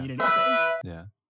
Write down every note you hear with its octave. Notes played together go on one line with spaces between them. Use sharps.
B4 E5